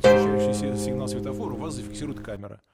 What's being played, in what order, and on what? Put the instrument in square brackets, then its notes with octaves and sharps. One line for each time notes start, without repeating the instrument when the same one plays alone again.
[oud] G#2 G4 C5